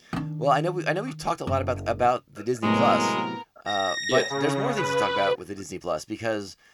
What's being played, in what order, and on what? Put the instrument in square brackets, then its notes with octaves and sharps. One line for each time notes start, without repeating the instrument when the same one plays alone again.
[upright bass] D#3 D4
F#1
[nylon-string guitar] A2 C3 F#3 [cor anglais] G#3 [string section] B3 A#4
[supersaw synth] A#6
C#3
B4